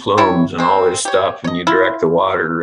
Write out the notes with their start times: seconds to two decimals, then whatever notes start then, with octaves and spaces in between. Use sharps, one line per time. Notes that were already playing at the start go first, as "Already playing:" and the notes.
0.17 D#3 G3 E4 C#5
0.58 G#3 C4
1.05 G4 C#5
1.44 C#5 D#5
1.67 E4 F4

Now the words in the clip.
flumes and all this stuff, and you direct the water